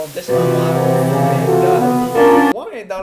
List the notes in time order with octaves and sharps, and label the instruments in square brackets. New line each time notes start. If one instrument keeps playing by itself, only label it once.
[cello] C3 E3 [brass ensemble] F4 F#4 B4
[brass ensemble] C4 F#4
C#3
F4 F#4 A4
B3
[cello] C#4 D4 [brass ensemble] F4 A#4